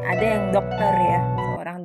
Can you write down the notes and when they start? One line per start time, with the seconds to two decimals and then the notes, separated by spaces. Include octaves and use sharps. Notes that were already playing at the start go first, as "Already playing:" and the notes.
Already playing: B2 B3 D5
0.12 E5
0.18 B1 F#5
0.48 F#3
0.71 F#5
0.78 F#3 A5
1.08 B2
1.37 B2 B5